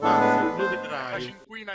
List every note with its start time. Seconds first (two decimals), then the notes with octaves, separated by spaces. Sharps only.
0.02 A2 G#3 B3 D4 A4
0.21 B4
0.40 B4
0.58 C5